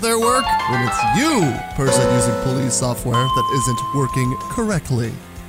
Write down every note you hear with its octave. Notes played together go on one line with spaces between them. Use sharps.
C#5
F5
A5
C6
G4
E6
G#5
E5
F#5
F#3 B3 C4 A4 B4
C6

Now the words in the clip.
their work, then it's you, person using police software, that isn't working correctly.